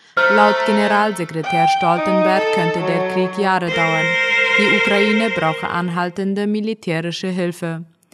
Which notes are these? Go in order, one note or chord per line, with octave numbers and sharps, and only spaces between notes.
A3 C5 A#5 F6
G5
D#4
A4
F#3
A#4 C5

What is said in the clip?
Laut Generalsekretär Stoltenberg könnte der Krieg Jahre dauern. Die Ukraine brauche anhaltende militärische Hilfe.